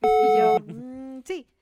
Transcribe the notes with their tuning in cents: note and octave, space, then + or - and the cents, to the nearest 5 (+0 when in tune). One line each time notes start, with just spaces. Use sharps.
A4 -25 F#5 -10